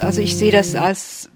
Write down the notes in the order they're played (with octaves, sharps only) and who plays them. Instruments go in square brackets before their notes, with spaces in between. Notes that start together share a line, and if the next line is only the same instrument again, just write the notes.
[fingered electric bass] G2 D3 F3
D3